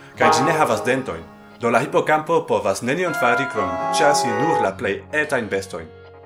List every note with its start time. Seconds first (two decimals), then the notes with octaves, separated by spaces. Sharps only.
0.22 D#3 G#4
3.07 E4 F5
3.55 C#4 E5
3.80 G4 G#5
4.26 G#4 A4 B4 A#5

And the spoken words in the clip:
cae gi ne havas dentoin, do la hipocampo povas nenion fari crom chasi nur la plei etain bestoin.